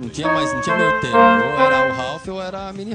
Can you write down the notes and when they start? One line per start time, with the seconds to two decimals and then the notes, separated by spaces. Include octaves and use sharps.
0.23 D#4 C#5
0.68 A3 C5
1.13 A#3 C5
1.58 C4 C5